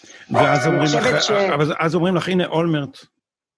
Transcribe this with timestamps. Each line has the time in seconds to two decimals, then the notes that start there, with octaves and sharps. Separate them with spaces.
0.34 F#4 D5 D#5 F5 F#5